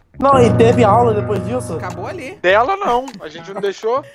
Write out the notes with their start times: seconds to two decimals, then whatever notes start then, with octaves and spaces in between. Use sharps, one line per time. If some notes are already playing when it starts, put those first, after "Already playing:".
0.32 A#1 F#2 B2